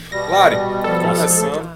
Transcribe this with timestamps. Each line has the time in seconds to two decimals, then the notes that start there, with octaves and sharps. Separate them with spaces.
0.12 B2 G3 A#6
0.84 F3 A4